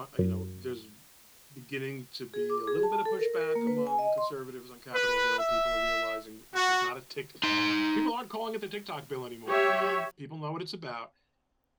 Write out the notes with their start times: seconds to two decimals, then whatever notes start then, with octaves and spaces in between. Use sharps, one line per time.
0.19 F#2
2.34 G#4
2.50 D6
2.67 G#4
2.83 A5
3.05 A4
3.19 A#4
3.41 A#4
3.55 A#3
3.67 B4
3.87 G#5
3.99 D#5
4.18 C6
4.94 B4
5.38 E5
6.54 F#4
7.43 D#4 C6
9.48 G4 C#5 E5